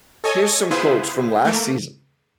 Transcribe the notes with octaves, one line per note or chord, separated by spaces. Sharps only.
A4 C#5 D#5 G#5
B3 E4 F4 G#4 B4 C5
A3 A#3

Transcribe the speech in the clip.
Here's some quotes from last season.